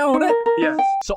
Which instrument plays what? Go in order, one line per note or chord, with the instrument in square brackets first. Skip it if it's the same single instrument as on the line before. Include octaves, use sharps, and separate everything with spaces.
[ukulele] D#4
A#4
A#4
D#4
G5